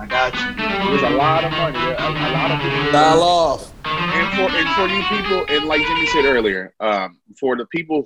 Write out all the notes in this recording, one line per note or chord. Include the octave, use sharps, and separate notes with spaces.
C4
B3
A3
G3
G3
F#3
D3
C#3
D#3
D#3
E3
D#3
D3
D#3
C#3
D3
C#3
C#3
D3
D#3
F3
F#3
G3
C4
D4
C#4
E4
F4
F4
F#4
G4
G#4
G#4
A#4
B4
A#4
B4
A#4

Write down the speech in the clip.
I got you, dude. Don't There's a even- lot of money. There, a, a lot of people been Foul doing off. and for and for you people and like jimmy said earlier um for the people